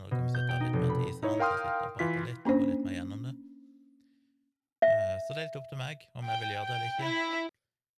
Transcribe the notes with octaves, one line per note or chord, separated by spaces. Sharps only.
B2
G6
G5
D#4
F1
B5
D#4 E4 C#5
A#4 F5 G5 C6 D#6 F6
E3 F4 B6
A#3 C#4 D4 C5
E5
G5
G5
E4